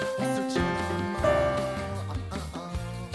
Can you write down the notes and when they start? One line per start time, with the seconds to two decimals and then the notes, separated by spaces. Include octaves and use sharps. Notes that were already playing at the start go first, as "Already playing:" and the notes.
Already playing: C5
0.21 C4
0.55 F3
0.89 F3
1.23 C2 D5